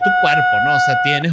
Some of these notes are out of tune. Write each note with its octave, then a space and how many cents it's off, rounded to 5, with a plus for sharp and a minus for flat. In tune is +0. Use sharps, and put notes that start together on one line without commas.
F#5 -25